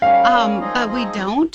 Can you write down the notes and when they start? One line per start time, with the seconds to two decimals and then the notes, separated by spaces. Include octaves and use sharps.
0.02 G3 A#3 C#4 F5
0.30 G3 A#3 C#4
0.59 F3 C4 D#4 G#4 D#5
0.87 F3 C4 D#4 G#4 D#5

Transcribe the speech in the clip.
um, but we don't.